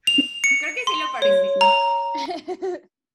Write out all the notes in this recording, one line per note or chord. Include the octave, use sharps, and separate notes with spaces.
F7
C#7
C6
C#5
A#5